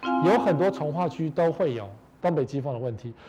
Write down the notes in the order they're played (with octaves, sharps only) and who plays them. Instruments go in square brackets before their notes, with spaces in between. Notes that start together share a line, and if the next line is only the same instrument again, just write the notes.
[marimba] C4 E4 F4 F5 G#5